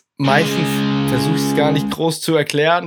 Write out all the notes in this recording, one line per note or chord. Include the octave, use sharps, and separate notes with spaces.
C#3 G#3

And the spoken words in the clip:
meistens versuche ich es gar nicht groß zu erklären.